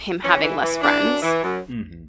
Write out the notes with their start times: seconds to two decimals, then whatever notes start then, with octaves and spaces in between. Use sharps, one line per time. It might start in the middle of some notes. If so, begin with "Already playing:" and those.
0.23 E3 C#4
0.43 E3
0.62 E3
0.82 E3 D4
1.02 F#2
1.22 E3
1.43 F#2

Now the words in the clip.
him having less friends. Mhm.